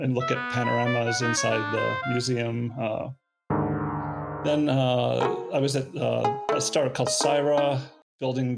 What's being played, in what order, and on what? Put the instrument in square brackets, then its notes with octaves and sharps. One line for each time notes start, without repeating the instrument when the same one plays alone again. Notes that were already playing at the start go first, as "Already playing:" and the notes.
[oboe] E5
B3
B5
D5
F#5
D#4
C#5
D4
C5
F5
[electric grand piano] D#2 G#2 D3
[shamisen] F#4 G#4 A#4
G#4
A3 E4
D#5
D#4 A#4
D#4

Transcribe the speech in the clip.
and look at panoramas inside the museum. Uh, then uh, I was at uh, a startup called Cyra, building